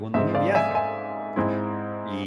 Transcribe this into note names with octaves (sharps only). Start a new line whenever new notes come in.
G#2 G#3 C4 E5
D5 F5
E5 G#5
E5 G#5
G#2 G#3 C4 E4